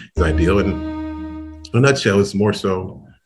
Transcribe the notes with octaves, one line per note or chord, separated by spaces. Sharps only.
D#2 D#4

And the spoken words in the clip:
is ideal. And in a nutshell, it's more so